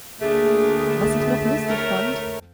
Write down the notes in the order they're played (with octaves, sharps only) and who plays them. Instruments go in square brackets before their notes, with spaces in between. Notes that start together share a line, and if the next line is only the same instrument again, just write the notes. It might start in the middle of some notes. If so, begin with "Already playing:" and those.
[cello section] D2 [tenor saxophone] A3 [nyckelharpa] A#3 D4 [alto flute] G#4
[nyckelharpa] A#4 C#5